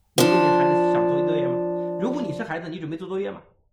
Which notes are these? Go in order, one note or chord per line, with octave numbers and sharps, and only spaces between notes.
F3 D4